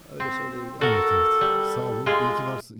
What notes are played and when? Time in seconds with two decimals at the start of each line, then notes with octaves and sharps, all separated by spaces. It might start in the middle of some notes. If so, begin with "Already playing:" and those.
0.20 C4
0.81 F#4 A4 A#4
1.41 G3
2.06 G#3 F4